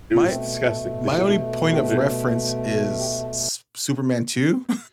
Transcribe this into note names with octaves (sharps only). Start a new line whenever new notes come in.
B2 A3 C4
A4
G4
A4
G4
G4
A4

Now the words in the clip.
It My- was disgusting. My only point of reference is S- Superman 2.